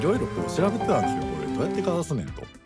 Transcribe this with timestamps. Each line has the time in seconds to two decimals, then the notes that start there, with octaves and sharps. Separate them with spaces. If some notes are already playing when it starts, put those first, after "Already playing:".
Already playing: A2
0.15 G#3
0.37 F3
0.58 A2
0.80 G3 G5
0.91 F#5
1.02 C3 G5
1.22 G3
1.45 C3
1.66 G3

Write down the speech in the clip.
いろいろこう調べてたんですよこれ。どうやってかざすねんと。